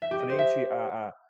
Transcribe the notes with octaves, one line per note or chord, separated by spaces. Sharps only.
E5
G4
D#5
C5
E5